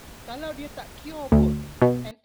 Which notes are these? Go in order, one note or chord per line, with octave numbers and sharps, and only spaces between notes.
D2
B2